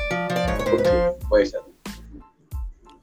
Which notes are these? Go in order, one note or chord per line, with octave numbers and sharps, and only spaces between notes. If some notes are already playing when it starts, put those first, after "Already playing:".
Already playing: D5
F3
F3
D5
G#2 C#5
C#5
G#2 C5
B4
F3 C5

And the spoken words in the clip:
porque puede ser.